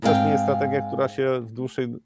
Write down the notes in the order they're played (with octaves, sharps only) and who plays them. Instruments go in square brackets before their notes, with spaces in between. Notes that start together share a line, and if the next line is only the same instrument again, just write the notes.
[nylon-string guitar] G#2 B3 C4 E4 F5 G5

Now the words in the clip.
też nie jest strategia, która się w, dłuższej, mhm.